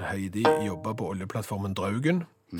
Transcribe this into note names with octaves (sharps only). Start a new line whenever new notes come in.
D#3 D#4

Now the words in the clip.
Heidi jobba på oljeplattformen Draugen.